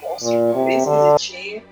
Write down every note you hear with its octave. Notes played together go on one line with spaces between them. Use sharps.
A#2
C3
D3